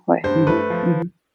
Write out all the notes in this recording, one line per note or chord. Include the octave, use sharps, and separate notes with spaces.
G2 C5
A3 B4
F3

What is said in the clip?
Ouais. Mmh mmh